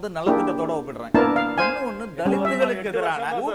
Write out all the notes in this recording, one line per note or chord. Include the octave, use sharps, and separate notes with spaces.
A#3 D4 E4 G4 G#4
A#3 B3 D4 E4 A#4 A5
F5
C5 F5 G#5
G3 C#4
E5